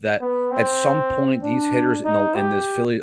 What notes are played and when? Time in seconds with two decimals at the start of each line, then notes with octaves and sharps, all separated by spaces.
0.21 B3
0.52 C4
1.43 D4
2.04 D#4
2.35 G4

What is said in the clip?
that at some point these hitters in the in this Philly